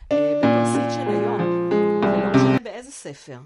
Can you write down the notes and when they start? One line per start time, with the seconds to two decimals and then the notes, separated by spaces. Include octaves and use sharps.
0.11 D4
0.43 A#2
0.74 A#2
1.06 G#3
1.39 F3
1.71 G#3
2.03 C2
2.34 C3